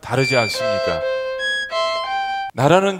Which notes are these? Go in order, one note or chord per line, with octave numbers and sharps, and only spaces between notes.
D7
C5 E5
C5
G#6
E5 C6
G5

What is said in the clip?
다르지 않습니까? 나라는